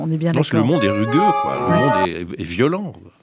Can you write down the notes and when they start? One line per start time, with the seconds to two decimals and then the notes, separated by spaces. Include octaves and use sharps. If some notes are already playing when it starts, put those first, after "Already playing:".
0.72 C#5
1.07 G#4
1.28 D6
1.51 B2
1.69 D#5
1.87 D4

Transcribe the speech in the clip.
On est bien d'accord. Parce que le monde est rugueux, quoi. Le monde est, est violent.